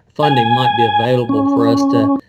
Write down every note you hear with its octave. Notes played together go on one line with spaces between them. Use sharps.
G#5
C#4